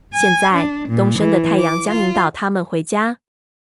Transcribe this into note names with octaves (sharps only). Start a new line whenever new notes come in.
G#5
D4
A#2
E3
D6
F4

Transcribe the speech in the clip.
现在，东升的太阳将引导他们回家。